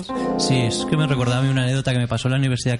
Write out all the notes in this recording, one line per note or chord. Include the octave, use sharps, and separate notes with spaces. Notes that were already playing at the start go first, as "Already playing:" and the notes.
C4
D3 F3 G#3 B3
C4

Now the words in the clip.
Sí, es que me recordaba a mí una anécdota que me pasó en la universidad.